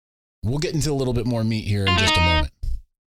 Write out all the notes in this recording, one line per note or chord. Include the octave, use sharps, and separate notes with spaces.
F4
A3
D#4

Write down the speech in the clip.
we'll get into a little bit more meat here in just a moment.